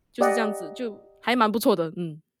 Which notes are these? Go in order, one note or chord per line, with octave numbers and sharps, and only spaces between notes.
G4 D5 D#5 F#5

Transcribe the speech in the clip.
就是这样子，就还蛮不错的，嗯。